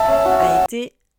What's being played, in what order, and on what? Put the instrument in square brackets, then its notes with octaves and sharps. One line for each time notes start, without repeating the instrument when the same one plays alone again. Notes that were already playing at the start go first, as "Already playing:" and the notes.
Already playing: [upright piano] E5 A5
[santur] C#4
F#4
C#5